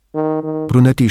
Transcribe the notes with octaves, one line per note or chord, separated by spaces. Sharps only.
D#3
D#3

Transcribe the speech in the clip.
Brunetti